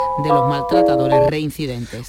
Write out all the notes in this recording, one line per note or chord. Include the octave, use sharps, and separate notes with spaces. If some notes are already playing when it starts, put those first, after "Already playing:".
Already playing: C5 G#5 B5
B4 F5 B5 D6
E4 G#4 D5 F5
G#4 D5 A5